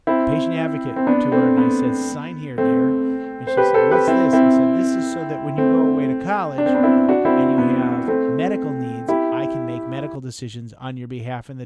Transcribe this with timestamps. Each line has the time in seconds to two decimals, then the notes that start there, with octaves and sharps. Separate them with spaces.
0.07 C4 E4
0.96 C4
1.07 B3 D4
1.32 A3 C4
1.57 B3
2.58 A3 C4
3.47 C5
3.57 G4 B4
3.74 A4 C5
3.91 G4 B4
4.08 C4 E4
4.33 C4 E4
5.58 A3 C4
6.58 D4
6.66 C4
6.75 B3 D4
6.83 C4 E4
7.09 D4 F#4
7.25 C4 E4
7.58 B3
8.08 A3 C4
9.08 E4 G4